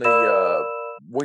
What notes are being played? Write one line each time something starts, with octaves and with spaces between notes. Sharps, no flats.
A#4 D5 F5 B5 E6 E7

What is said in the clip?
the uh, we